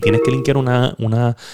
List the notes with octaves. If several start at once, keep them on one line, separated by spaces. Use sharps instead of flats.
A#4
E4
A#4
G4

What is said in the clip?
tienes que linkear una, una